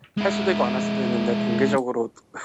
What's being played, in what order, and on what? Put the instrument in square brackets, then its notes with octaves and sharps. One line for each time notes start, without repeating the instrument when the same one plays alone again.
[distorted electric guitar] G#3 E4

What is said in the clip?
할 수도 있고 안 할 수도 있는데 공개적으로